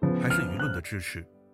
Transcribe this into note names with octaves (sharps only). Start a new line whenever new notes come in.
C#3 F3 B3
F6
F#6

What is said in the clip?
还是舆论的支持，